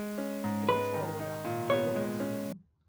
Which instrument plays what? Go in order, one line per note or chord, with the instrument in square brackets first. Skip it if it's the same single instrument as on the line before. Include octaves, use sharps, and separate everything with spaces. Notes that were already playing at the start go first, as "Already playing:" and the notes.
Already playing: [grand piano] G#3
C#4
G#2
[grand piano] G#3 [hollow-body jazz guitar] B4
[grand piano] D#3
D#4
A#2
[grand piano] B3 [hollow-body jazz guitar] C#5
[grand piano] G#3
C#4